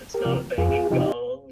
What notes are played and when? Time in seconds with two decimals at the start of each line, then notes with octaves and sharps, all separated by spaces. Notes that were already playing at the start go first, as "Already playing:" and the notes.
0.14 G4 A#4
0.25 C3 F3
0.58 F2 F4 G#4
0.90 C3 F3 D#4 G4